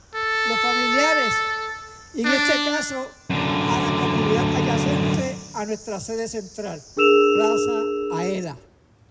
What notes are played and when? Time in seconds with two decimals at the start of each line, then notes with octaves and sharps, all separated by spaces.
0.15 A4
2.25 D4
3.30 F#2 D3
6.97 D4 G#4 A#4 E6 E7 F7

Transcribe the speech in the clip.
los familiares y en este caso a la comunidad adyacente a nuestra sede central, Plaza AERA,